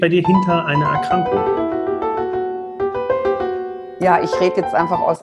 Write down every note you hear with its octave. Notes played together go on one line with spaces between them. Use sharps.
A5
B5
B5
B5
C6
F#5
F#5
B4
G4
A4
G4
E4
F#4
G4
A4
F#4
F#4
G4
B4
C5
G4
F#4
F#4
A4
C5
G5
B5
A5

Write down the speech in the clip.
bei dir hinter einer Erkrankung? Ja, ich rede jetzt einfach aus